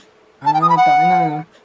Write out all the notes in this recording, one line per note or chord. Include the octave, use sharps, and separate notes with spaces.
A5
G5
D#6
B5
F#5